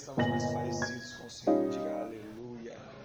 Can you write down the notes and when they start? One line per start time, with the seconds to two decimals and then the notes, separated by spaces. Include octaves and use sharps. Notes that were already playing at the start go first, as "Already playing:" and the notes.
0.17 G1 A#2 D#5 G#5 A#6 F#7
0.82 G#6
1.47 G3 C#4 D#4 F4